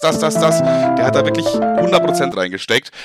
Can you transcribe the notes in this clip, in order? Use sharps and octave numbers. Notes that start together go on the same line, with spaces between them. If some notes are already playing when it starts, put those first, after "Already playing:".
Already playing: D5
A3
E3 E5
E5
C3
E5
E4 F5
E5
A2
C5
E4
D5
A3
F5
F3 D5
E5
F3
F5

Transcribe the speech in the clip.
das, das, das. Der hat da wirklich 100% reingesteckt.